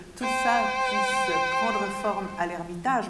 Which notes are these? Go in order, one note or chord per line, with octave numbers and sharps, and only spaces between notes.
C5 G5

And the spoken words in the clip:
tout ça puisse prendre forme à l'Ermitage.